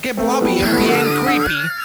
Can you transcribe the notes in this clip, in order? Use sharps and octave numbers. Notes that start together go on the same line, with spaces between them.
A3 C4 B4
G3 B3 E4
A3 G4
B3
F3 A3
D3 D4
D4
D3